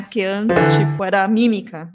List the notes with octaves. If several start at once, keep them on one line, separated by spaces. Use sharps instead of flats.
F3
D3 E3